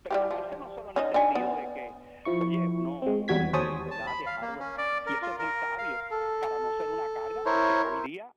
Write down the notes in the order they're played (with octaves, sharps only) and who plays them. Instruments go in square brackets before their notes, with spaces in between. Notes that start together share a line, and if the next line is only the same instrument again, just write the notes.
[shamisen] G3 E4 G4
F3
C#4 D#4 D#5
D4 D#4 G#5
B3
[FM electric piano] F3 E4 C#6
G#3 C4
E2 G3 F#4 G#6 B6
D#2 C5 C#5 G#5 A5 D#6
[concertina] A5
B5
F5
A#3
C#4
D5
A#4
F4
A#4
F5
[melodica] A4
E4 A#4 C5 C#5